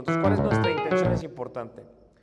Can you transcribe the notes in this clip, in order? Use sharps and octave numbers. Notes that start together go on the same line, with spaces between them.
E3
G2
C#2
A2
A#4
G#4
F#3
A#1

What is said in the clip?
Entonces, ¿cuál es nuestra intención? Es importante.